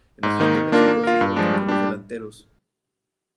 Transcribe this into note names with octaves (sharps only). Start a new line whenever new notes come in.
G#2
D#3 A#3 D#4
D#3
A#3 D4 F4 A#4
A#3
F4 A#4
G2
F3 G#3 D4
G3
D4 G4